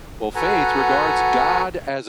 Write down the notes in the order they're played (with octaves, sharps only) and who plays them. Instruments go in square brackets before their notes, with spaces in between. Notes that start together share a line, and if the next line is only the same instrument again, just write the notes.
[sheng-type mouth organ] F#4 A4 B4 F#5 G#5 A#5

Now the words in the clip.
Well, faith regards God as